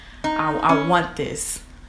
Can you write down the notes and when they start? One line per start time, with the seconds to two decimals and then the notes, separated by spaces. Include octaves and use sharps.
0.24 D#4
0.69 C#4